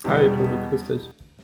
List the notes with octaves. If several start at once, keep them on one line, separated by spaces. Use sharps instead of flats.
E2 B2 G3 G4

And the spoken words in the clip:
Hi, Tobi, grüß dich.